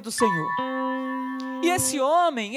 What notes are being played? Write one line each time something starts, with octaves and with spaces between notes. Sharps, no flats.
B5 C#6 A6
C4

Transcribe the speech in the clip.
do Senhor. E esse homem,